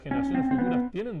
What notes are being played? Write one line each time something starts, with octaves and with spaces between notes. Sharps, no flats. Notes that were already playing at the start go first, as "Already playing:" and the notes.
C#4
C4
C4
B3